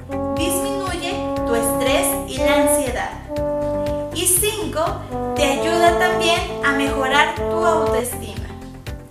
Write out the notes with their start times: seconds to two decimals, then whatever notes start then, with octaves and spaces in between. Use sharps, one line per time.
0.10 C#4
1.02 C#4
2.38 D4
3.29 D4
5.10 B3
5.56 A3
6.47 A3
7.39 A3